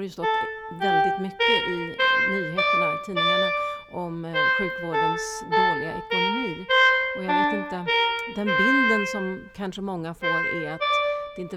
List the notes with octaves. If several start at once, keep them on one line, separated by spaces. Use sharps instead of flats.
A4
G4
A#4
C5
D5
D5
C5
A4
A4
A#4
C5
D4
A#4
C5
C5
D5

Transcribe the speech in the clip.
det ju stått väldigt mycket i nyheterna, i tidningarna, om sjukvårdens dåliga ekonomi. Och jag vet inte, den bilden som kanske många får är att det inte